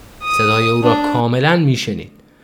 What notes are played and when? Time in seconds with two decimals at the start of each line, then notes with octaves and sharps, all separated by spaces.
0.23 D#6
0.83 D4